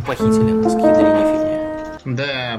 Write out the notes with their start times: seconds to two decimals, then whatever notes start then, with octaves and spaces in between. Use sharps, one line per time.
0.20 A3
0.65 F4
0.83 D#4
1.01 D#4